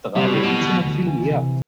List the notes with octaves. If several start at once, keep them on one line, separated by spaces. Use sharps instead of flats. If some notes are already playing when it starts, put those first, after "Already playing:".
C3 G3
B2
A2
B2 G4
E3
D2
E3
C3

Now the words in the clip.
Aber da gibt es ja noch viel mehr.